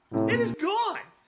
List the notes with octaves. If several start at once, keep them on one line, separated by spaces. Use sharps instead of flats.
A2 C3
A#2